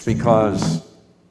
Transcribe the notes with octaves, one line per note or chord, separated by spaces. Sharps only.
A1 D2 G2 C3
C3 E3 G#3 B3
G1 D4
A1 G3
E3 F3 G#3 B3